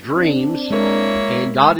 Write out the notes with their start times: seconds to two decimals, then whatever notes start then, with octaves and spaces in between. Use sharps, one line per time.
0.16 C4 D4
0.71 G#3 A#3 E4 A#4 C#5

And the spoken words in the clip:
dreams, and God